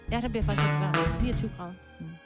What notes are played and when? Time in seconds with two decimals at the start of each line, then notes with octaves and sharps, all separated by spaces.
0.08 D3
0.25 D3
0.42 D3
0.50 C#3
0.58 D3
0.94 E3
1.06 A3
1.20 A3
1.32 C#3